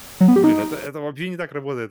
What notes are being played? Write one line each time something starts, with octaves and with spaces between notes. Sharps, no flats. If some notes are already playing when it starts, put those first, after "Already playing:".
F#3
B3
G4
D#4